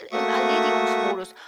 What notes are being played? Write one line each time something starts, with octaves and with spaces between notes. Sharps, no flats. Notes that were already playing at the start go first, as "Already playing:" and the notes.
A3 A#3 F#4 E5 C#6 D#6